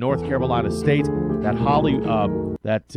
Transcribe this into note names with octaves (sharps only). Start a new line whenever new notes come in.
E2 A4
C#3
E2 G4
F3
A3
D3
D2 G#4
F3
A3 G4
A#2
C2 G#4
F#3
A3 G#4
D#3
F#2 A#4
F#3